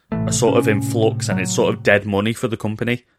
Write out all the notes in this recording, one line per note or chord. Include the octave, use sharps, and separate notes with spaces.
A1 A2 C3 E3 A3
C#4
F#3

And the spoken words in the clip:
are sort of in flux, and it's sort of dead money for the company